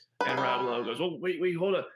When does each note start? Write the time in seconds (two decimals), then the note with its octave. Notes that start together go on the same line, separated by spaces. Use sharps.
0.21 B4
0.29 G#4
0.37 G3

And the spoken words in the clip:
And Rob Lowe goes, Well, wait, wait, hold up.